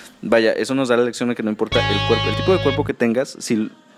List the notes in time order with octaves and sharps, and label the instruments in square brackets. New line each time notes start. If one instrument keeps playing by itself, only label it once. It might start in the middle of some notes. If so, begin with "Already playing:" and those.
[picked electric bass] D1 G#1 [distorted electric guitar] C#5 G#5